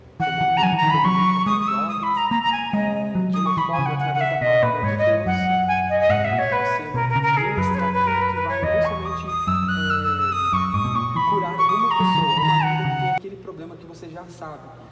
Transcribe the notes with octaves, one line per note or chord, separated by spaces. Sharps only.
E3 F#5
E3
A#5
F#3 G#5
E3 A#5
D#3
E3 B5
F#3 C#6
G#3 D#6
D#6
E6
D#6
B5
A#5
A#3 A#5
A#5
G#5
G#3 D#5
F#3
D#6
C#6
E3 B5
G#5
C#3
F#5
F#5
F#5
E5
B2 D#5
A#2 B4
G#2 C#5
D#5
F#2 F#5
G#5
D#5
D#5
G#2 F#5
E5
A#2
C#5
B4
B2 A#4
A#4
C#3
A#4
G#4
F#2 B4
C#5
B4
B4
A#4
B4
B4
C#5
E2 D#5
C#6
D#6
D#6
F#2 E6
F#6
E6
E6
E6
D#6
F#2 C#6
G#2 D#6
B2
A#2 C#6
E3 B5
C#6
D#6
C#6
A#5
F#3
D#3
E3
B5
D#3 A#5
F#5
C#3